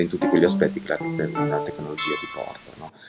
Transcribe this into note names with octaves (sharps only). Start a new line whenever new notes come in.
C#4 D4 F4
G3
E3 C7
D3 D4 A4
C6 C#6 E6 A6